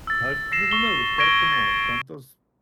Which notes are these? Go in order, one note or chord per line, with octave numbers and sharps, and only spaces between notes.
E6 A6
A#6 C7 E7
C#6 G7
C#6 G#6 A#6 D7 G7
A6